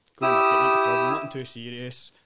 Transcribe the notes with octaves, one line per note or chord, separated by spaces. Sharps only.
E4 G4 D#6 E6